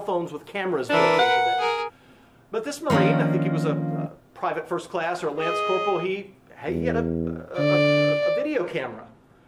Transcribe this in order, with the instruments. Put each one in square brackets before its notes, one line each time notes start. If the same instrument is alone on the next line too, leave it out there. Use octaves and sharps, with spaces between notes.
[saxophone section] E3 D4 [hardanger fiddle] A#4 B4
[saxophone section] F#5
[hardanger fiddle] G#4 A#4
[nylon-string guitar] D#3 F3 A#3 C#4 D4
[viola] G#4 D#5
[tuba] E2
[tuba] D3 [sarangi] D5